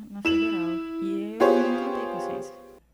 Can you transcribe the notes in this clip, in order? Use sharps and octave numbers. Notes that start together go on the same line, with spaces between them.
E4 E7 F#7
B3 F4 G4 G#4 C5 C#5